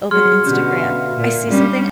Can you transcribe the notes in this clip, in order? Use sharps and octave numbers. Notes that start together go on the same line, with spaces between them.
F#3 G#4 C6 F6
B2 D3 C#4 G4
E5 F5
A#2
G3 C#4 D4